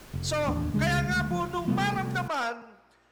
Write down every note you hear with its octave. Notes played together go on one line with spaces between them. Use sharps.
F1
A1 D#2 B3 D4
C#2 C#3 G3 G#3
D2
F3
C3 G3 A3 B3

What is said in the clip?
So, kaya nga po, nung maramdaman